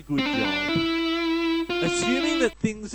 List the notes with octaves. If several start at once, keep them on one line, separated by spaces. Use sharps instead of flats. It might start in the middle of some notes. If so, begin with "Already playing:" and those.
C4
D4
C4
D4
E4
F4
F4
F4
E4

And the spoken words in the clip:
good job assuming that things